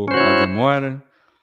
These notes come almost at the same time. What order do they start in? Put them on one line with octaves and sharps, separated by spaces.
C#4 C5 F#4 C#5 E4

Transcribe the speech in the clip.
a demora.